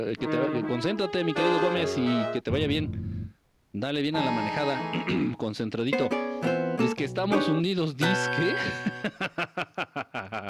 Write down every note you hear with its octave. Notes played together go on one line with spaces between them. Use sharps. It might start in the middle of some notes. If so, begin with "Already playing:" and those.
D#3
E4
G#4
D4 F4 C5
F#2
A#2 D#5 E5
G1 F2 A2 F3
B1 E3 D4 D#4 G#4 A5
E3 A3
B3 C5
B3 C#4 G#4 D5
E3 G3 B3 C4 F4 C5
G#3 A#3 A4
B1
D4 D#4 G4 G#4 B4 C#5
B2 B4 C#5 A5 G6